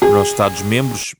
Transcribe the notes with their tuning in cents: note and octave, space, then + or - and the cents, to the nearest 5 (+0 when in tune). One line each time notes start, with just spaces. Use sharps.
G#4 -30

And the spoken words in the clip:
para os Estados-membros,